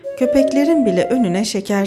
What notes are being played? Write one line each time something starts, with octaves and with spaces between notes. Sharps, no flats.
C#5
D5
D#5
E5
E5
F5
F5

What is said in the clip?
köpeklerin bile önüne şeker